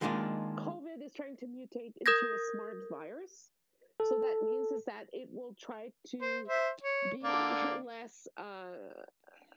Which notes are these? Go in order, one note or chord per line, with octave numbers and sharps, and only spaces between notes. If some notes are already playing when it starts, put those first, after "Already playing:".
D#3 G#3 A#3 D4 F4
A#4 D#6 G6 G#6 A#6
A4
C5
C5 E5
C#5
D3 A#3 D5